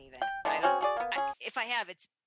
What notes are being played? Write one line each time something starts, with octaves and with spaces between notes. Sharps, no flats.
G5
D3 E3 G#3 B3
C4 C#4 F#4 G#4
F#4 G#4 D5
A#3 B3
C#4 G#4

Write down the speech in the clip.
Even I don't. I, if I have, it's